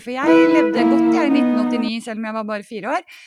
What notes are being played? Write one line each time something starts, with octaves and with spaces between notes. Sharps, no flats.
E4 B4
A#3 E4
B3 D#4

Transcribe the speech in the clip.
For jeg levde godt jeg i 1989, selv om jeg var bare fire år.